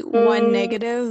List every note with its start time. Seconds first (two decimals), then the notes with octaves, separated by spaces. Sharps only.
0.14 A#3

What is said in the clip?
one negative,